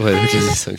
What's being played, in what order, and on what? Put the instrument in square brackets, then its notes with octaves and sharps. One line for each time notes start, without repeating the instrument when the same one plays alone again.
[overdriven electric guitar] G#4